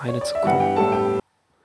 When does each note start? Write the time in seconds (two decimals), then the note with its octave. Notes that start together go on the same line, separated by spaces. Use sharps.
0.08 C#5
0.21 D5
0.35 E5
0.44 G2 E3 B3 F#5
0.60 G4 G5
0.76 A2 G3 B3 A4 A5
0.92 G4 G5